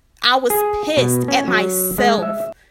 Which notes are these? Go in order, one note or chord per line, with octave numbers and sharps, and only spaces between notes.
G#4
B2
C#4
F#3
G#3
E5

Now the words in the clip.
I was pissed at myself.